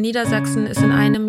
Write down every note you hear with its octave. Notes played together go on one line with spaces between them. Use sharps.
C#3
C#3